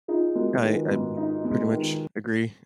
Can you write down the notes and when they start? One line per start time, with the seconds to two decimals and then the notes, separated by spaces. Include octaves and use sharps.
0.08 D#4 F4 G#4
0.35 G#3 F#4 A#4
0.63 D#3 G#4 B4
0.90 G#2
1.17 D#4
1.45 G#3
1.72 D#3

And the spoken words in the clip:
I I pretty much agree.